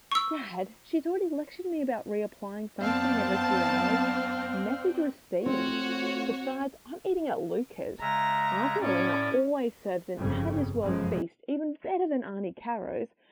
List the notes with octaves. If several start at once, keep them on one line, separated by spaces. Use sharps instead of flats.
C#6 E6
F#2 B3 C4 D4 F5 A5
A3 C4 F4 F#4 C#5
C#3 G#3 E5 A#5
A2 C#4 D5
G1 F2 C#3 G3
G1 F#2 C#3 F3 G#3